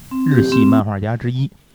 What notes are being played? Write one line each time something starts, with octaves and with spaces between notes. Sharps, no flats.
C4
G4
C4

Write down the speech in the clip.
日系漫画家之一，